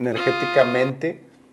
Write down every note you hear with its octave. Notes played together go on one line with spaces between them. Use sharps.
F4 D#6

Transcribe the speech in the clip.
energéticamente,